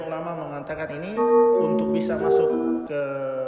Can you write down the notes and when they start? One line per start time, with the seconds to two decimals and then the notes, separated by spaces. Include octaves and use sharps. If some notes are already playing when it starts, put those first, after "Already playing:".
1.16 B3 A#4 A5 C#6 D#6
1.53 A3 F#4 C#5
2.19 G4 A#4 F#5
2.50 B3 E4